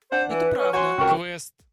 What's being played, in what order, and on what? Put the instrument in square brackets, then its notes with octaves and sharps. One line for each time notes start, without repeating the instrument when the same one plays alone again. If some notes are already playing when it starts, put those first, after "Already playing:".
[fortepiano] D4 F#5 [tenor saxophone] C5
[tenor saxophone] E3 [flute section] B4
[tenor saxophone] C#4
[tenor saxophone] F#4 [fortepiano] C#5 G#5 C6
[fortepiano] C#2 A#4 [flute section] G5 C#6